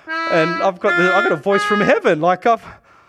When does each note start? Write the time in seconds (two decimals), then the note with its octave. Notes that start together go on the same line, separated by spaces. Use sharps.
0.09 E4
0.88 F4
1.51 G#4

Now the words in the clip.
and I've got, the, I've got a voice from heaven. Like, I've,